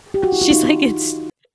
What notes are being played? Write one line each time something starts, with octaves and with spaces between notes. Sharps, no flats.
G4
F#4
E4
F4
D#4